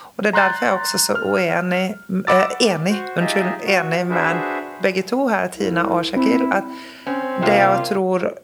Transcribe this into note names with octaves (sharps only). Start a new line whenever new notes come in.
A#5 C6 F#6 G6 A6
F6
F#5 B5 D6 E6 A6
F#4 C5
D#4 F4 G4 G#4 D#5 E5
F#4
D4 F#4 G#4 B4 C5 E5
C2
C4 E4
C4 C#4
C3 A#3 F4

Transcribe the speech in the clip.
Og det er derfor jeg er også så uenig, eh, enig, unnskyld, enig med begge to her, Tina og Shakil, at det jeg tror